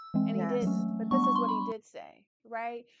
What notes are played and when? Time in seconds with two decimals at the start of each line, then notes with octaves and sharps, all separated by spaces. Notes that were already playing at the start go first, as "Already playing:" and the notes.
Already playing: E6
0.14 E3 G#3 C4
0.62 F#3 A3 C#4
1.11 G3 B3 D4 C#6
1.24 C#6
1.35 C6
1.49 B5